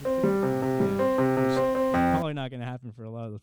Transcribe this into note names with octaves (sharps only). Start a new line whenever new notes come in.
C4
G3
C3
C3
G3
C4
C3
C3
C4
C4
F2